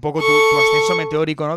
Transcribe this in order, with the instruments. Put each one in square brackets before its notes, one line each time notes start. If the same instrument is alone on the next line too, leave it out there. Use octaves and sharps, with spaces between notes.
[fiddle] A4 C#6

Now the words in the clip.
poco tu, ascenso meteórico, ¿no?